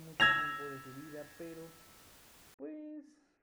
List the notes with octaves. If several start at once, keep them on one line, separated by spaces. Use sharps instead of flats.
E6 G#6 A#6 F7